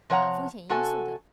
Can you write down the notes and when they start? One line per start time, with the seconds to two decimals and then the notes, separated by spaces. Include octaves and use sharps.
0.10 C3 F3 C#5 F#5 A#5
0.69 C3 F#4 A4 G#5